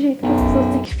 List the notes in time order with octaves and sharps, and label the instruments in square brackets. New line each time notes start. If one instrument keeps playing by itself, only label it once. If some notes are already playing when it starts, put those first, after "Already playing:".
[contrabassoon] B1 [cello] F#2